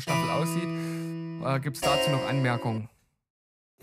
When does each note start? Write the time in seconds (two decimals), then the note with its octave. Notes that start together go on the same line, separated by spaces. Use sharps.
0.07 E3 B4 D6 D#6
1.82 C#4 E4 F#4 C5 A#5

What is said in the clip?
Staffel aussieht. Äh, Gibt es dazu noch Anmerkungen?